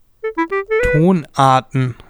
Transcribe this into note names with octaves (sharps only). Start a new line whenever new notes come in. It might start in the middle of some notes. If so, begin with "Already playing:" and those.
A4
E4
G4
A4
B4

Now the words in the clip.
Tonarten.